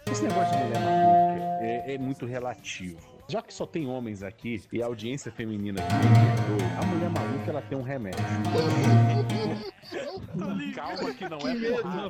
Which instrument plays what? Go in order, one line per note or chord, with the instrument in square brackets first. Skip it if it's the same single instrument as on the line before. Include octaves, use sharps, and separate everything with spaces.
[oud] G#3
F3
G#3
F3
F2
G#2
A#2
C3
G#2
F2
G#2
G#2
F2
G#2
F3
D#3
C3
A#2
G#3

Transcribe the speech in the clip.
Esse negócio de mulher maluca é, é muito relativo. Já que só tem homens aqui e a audiência feminina aqui me perdoe, a mulher maluca ela tem um remédio. Calma que não é medo, porrada.